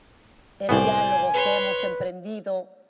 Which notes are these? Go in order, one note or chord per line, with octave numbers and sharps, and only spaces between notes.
C2 A2 B3 C5 D5 G#5
B4 C#5 C6